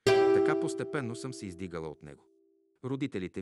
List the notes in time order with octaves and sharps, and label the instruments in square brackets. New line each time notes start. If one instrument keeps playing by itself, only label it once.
[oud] E4 G4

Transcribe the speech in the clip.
така постепенно съм се издигала от него. Родителите